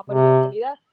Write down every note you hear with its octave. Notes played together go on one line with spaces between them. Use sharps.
C3